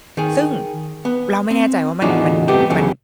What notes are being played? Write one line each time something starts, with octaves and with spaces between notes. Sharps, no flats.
D#3 G#4
B3
C4
E2 A2 D4 D#4 F4 F#4
G2 A3 B3 C4 G4
E2 C#3 F3 F#3 A3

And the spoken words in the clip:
ซึ่งเราไม่แน่ใจว่ามันมันมัน